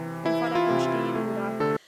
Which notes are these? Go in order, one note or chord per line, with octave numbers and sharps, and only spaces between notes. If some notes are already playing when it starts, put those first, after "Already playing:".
Already playing: C3 E3
E3 E4
F4
C3
F4
A3
D3 A4